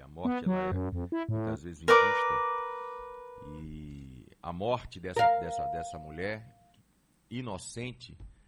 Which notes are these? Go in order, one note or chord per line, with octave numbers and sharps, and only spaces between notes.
B3
F#3
F#2
F2
E4
A2
A#4 B4 D5 D6
A#4 F5